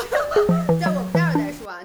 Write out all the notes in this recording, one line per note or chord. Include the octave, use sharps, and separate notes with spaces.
D5
G#4
F3
E3
F#3
E3
D4